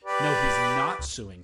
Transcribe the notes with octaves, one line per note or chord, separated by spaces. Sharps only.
G4 B4 D5